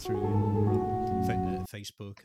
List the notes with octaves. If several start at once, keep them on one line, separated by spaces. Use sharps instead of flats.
F#4
G#4
G#2 A4
A4
G#2 A4
G#4
A2 F#4
A2
F#2
F#2